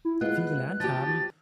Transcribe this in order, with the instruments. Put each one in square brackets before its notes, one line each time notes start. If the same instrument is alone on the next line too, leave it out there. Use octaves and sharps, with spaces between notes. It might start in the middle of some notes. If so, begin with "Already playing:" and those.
[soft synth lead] E4
[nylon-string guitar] G#3 B3 F4 [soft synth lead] F#6
[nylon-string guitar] F3 G4 [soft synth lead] A6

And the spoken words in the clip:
viel gelernt haben